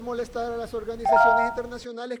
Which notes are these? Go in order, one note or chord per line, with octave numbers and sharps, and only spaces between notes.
E5 F5 G5 A#5 F6